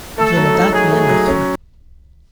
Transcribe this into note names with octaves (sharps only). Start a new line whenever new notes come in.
A3 A4
F#3
D#4
F#3 G#4
A3
F#3
C#4